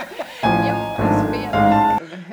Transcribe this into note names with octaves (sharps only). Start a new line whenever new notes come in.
A1 A2 F3 G#5
G#1 G#2 F3 A3 D4
A1 G#2 G#3 F5
A5